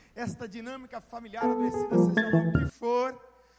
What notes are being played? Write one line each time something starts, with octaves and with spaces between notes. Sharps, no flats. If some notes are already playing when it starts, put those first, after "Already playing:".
B3 A4 A5
G#4
F3 G3 A#3
A3 G#6 A6
E3
D#2 A#2 C#3 F6